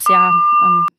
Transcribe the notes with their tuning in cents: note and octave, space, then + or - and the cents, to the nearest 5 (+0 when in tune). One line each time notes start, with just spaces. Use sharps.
D6 +30